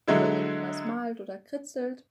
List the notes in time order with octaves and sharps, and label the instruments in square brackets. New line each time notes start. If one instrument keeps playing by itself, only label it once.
[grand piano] D3 F#3 G#3 E4